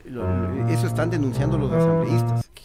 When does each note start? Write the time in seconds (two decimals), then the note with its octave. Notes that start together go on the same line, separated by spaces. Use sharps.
0.19 F#2
0.54 A#2
0.91 A#1
1.32 C2
1.72 E3
2.06 A#2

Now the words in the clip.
Lo- lo- eso están denunciando los asambleístas.